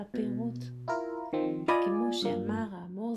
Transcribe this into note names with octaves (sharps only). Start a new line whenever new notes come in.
B2
E4 F4 A#4
D#3 F3 C4
F4 D5 D#5 G#5 B5
G2 A#3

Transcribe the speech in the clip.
הפירות, כמו שאמר האמור